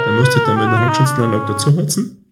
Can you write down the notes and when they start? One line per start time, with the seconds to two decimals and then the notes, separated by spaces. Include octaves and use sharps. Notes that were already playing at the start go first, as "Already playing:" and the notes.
Already playing: A#4
0.23 B4
0.35 A#4
0.45 A4
0.56 G4
0.67 F#4
0.77 F4
0.89 D#4
1.05 D4
1.22 C#4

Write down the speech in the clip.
dann musst du halt dann mit einer Handgeschütztenanlage dazu heizen.